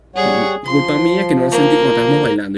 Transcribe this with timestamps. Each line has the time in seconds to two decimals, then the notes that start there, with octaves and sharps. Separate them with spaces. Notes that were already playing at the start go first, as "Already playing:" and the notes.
0.16 G3 G#4 C#5 F#5
0.65 F3 C6
1.51 A#3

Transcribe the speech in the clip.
mm, culpa mía que no lo sentí cuando estábamos bailando.